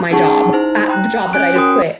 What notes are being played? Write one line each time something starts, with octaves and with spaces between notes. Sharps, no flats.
C#4 D#4 G#4 F#5 A5 C#6
D#4 E4 C5
G5 A#5 F#6
C#4 C#5 G#5 F#6 D7
C#4 F#4 A#4 G5 D#6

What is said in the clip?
my job, at the job that I just quit.